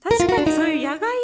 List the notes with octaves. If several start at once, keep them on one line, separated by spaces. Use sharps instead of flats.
A#4
F4
F#4
D4
D#4